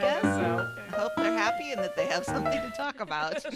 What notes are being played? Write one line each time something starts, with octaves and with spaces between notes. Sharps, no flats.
D5
G2
A#2
F6
D#5
E4
F5
D5
C#5
D#2
E5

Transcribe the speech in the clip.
guess so. I hope they're happy and that they have something to talk about.